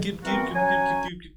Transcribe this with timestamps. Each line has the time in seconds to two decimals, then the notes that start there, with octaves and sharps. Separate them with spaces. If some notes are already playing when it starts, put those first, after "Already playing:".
0.24 A#2 E3 B3 C4 F#4 A#4
0.54 F#3 C#4 F#5 G#5